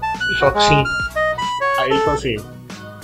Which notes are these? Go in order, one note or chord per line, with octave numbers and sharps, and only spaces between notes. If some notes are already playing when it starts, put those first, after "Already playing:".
A5
F#6
F#4
G#3
F6
D#5
B5
C#5
A4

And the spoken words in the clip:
Ele fala que sim. Aí ele fala assim.